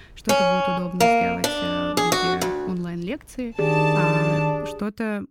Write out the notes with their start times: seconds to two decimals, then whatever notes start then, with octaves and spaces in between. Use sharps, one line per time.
0.29 C#4
1.00 A#3
1.44 D4
1.97 G#4
2.12 F#4
2.41 D2
3.59 D#3 D4 G4 G#4 A5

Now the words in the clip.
Что-то будет удобнее сделать э, в виде онлайн-лекции, а что-то